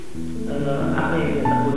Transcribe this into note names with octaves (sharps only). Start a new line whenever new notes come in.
E2
A3
D3
E2
E2
A3
B2 A5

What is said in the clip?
e, apa yang dia tekun